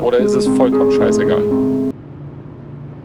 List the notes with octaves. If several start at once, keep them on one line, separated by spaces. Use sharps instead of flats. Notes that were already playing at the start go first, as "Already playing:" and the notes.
G#3
C4
G#4
A2
G#3
C4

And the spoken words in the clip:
Oder ist es vollkommen scheißegal?